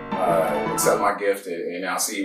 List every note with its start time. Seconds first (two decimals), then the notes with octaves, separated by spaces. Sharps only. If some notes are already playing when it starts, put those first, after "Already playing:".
Already playing: F#1
0.11 A1 A5
0.29 E3 E5
0.44 A3 F#5
0.55 A5
0.66 E3 B5
0.77 E6
0.83 E3 D6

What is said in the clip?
uh, accept my gift, and, and I'll see.